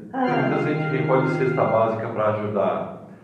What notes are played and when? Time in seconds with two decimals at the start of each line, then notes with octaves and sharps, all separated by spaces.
0.24 D#3 F4 G5 F6 C7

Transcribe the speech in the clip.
Ah. Que muita gente recolhe cesta básica para ajudar